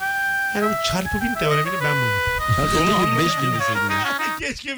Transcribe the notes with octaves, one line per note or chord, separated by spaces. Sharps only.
G5
E5
G#5
G5
E5
D#5
C#5
B4
D#5
C#5
A#4
D#4
C#4
D#4